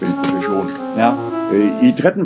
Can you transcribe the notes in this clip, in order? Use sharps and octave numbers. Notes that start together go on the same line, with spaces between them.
C#4
C#4
G#4
C#4
C4
C#4
A#2
E4
A3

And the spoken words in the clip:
i en posisjon. Ja. idretten